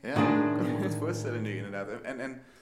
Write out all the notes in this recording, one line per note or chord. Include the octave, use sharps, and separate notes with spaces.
A2 D#3 G#3 D4 G#4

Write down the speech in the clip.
Ja, kan ik me goed voorstellen nu inderdaad. En, en,